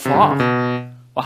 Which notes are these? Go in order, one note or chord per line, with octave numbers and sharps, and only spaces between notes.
C3
G2
D3
C#3
B2